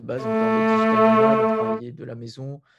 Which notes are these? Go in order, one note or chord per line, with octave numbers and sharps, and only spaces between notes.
A3